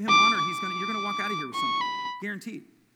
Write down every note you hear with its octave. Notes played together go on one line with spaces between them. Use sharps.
D6
D6
C#6
B5